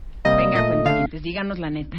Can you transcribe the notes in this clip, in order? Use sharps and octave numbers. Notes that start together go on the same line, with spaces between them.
C3 G3 A#3 D#5
A#2 A3 D#5
D3 A3 F5